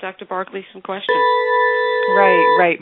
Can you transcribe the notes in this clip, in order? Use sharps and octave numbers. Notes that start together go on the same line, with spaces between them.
A4 B4 B5 A6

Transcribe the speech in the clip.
Dr. Barkley some questions. Right, right,